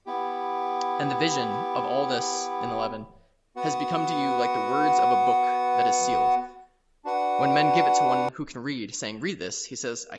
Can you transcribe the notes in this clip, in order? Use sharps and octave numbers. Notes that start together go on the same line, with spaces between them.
B3 E4 G4
B3 F#4 B4 F#5
D4 F#4 B4 F#5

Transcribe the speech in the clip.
And the vision of all this in 11 has become to you like the words of a book that is sealed. When men give it to one who can read, saying, Read this, he says, I